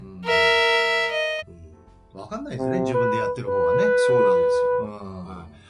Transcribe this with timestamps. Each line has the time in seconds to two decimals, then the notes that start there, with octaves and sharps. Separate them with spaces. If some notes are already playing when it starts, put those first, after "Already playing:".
0.25 A#4 E5
1.11 D#5
2.58 C3
2.93 B4
3.46 B4